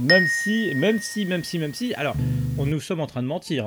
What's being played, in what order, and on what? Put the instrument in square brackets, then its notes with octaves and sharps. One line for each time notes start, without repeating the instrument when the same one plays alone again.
[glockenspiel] A#6
[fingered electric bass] D2 B2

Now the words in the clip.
même si, même si, même si, même si. Alors, on, nous sommes en train de mentir.